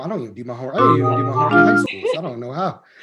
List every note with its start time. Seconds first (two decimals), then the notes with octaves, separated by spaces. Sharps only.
0.78 A#2 C#4 F#4 C6 D6 E6
1.00 D#5 G5 D#6
1.35 G4 A5 D6
1.49 G#3 D4 F4 G#4 F5 F6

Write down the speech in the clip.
I don't even do my homework. I didn't even do my homework in high school, so I don't know how.